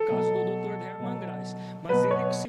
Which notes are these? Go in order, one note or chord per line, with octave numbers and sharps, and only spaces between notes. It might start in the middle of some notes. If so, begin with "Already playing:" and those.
Already playing: A4
B2 F#3
B2 F#3
B2 F#3 B4
C#5